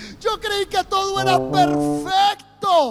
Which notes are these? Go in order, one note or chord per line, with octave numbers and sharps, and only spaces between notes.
C3
D3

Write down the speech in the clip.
Yo creí que todo era perfecto.